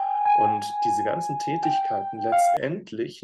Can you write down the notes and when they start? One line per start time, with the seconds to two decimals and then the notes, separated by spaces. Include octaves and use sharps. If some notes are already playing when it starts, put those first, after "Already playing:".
Already playing: G5 G#5
0.25 G#5
1.63 G5
2.32 F5